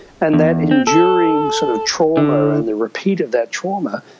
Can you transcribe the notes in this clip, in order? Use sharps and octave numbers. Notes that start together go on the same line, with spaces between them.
E2
C4
A4
D3